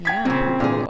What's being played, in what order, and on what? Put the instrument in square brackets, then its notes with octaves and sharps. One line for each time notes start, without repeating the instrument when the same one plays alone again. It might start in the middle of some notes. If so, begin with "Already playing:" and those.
[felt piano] G5 G#6 B6
[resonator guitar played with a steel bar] A#2 C#3 [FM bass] C4
[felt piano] A#2 [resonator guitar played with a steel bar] D3 A3 G#4